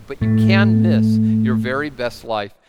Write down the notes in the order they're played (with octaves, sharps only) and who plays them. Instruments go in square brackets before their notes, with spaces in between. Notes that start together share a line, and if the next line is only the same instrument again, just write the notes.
[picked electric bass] A2 A3